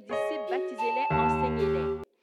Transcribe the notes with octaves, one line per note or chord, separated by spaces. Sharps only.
G#4 C#5 D#5
F#4
A5
D#2
G4